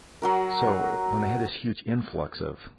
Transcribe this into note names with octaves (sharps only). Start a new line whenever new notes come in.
F#3 F#4 A#4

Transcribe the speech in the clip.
So when they had this huge influx of